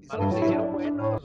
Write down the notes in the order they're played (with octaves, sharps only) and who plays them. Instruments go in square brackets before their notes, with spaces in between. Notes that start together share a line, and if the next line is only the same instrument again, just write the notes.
[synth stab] A3
[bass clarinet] G2 [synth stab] G3
[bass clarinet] A2 [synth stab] F#3
[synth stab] E4
D4
D4
D4
D4
[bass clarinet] A2